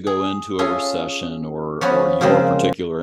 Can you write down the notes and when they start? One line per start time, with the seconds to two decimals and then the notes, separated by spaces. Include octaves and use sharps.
0.07 G#4
0.59 C#4 F4 G#4 A4 G#5
1.81 F3 B3 C#4 F#4 C#5 D#5
2.21 C#3 F3 G#3 A#3 C4 C#4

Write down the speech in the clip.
go into a recession or or your particular